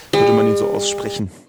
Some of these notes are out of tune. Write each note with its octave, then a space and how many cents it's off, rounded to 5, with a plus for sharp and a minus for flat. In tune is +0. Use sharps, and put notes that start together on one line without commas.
G3 +45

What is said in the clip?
würde man ihn so aussprechen,